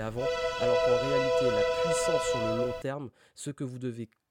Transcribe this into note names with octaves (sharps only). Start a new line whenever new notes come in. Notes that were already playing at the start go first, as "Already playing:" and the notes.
B4 E5